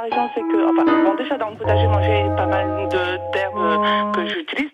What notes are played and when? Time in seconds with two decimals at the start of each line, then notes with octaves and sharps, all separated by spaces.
0.12 G#5
0.40 E4
0.87 D4 D#4
1.64 F#2 D#4 C5 E5 G#5
3.54 G#3 C6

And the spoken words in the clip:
région, c'est que, enfin, bon, déjà dans le potager, moi j'ai pas mal d'herbes euh, que j'utilise,